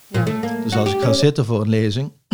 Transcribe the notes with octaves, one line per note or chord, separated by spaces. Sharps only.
A#2
A3
A#3
F#4
G4
C#4